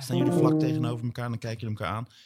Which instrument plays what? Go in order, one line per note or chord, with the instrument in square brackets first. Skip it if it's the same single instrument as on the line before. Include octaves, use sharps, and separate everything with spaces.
[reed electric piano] F3
D4
F3
D#3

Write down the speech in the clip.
Staan jullie vlak tegenover elkaar en dan kijken jullie elkaar aan.